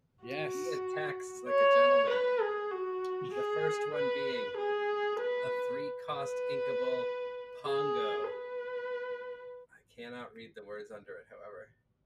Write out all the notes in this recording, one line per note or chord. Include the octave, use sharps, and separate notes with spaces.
F#4
C#5
B4
G#4
F#4
G#4
B4
G#4
B4
B4
G#4
B4